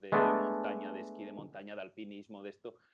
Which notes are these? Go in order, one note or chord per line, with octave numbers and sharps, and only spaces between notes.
G#3 A3 B3 D4